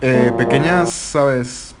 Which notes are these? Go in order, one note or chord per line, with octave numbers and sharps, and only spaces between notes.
A#2 F#3 A3
G#3 A#3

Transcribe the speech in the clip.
eh, pequeñas, ¿sabes?